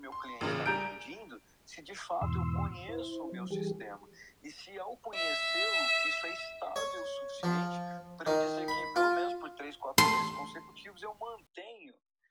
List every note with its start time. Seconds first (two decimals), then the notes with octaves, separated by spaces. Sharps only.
0.12 C6
0.41 A1 A#2 C#3
0.66 G3 G#5 A#5 G6 D7
2.21 E2 G#2 B2 E3 C6 E6
2.89 E4 C5
3.32 F#3
3.50 E3 G3 G4 G#4
5.15 E5
6.76 C#5
7.43 F3
8.27 D#3
8.68 B5
8.96 F4
9.98 C6